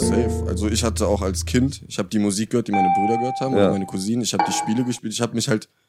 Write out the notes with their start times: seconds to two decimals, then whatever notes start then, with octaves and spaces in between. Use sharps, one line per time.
0.02 E2 A2 F3 A#3 A4
2.74 G5
4.39 G#5